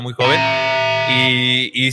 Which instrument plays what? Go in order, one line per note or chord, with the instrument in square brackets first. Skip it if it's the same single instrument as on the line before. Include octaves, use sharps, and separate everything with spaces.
[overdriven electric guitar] E5 A#5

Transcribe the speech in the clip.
muy joven y,